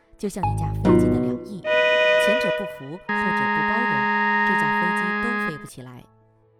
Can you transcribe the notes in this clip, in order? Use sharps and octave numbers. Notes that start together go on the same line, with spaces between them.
G#1 G#5
B2 F#3 D#4 F4
B4 D#5
G#3 A#5